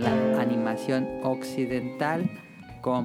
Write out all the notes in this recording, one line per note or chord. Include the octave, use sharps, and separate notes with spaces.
C3 A3 D#4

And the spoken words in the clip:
la animación occidental con